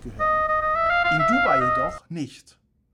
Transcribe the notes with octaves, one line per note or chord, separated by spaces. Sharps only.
D#5
D#5
D#5
E5
F5
F5
E5
F5
E5
D#5